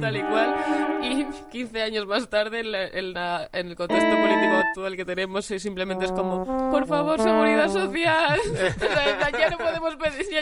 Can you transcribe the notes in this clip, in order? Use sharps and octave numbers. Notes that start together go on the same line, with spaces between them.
D4 D#4 G4 D5 F#5 G#5
A3 D#4 E4 A#6
A5
F#3
C4
E3
A3
G3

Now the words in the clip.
tal y cual y 15 años más tarde en, la- en la- en el contexto político actual que tenemos simplemente es como por favor seguridad social O sea, ya no podemos pedir ya,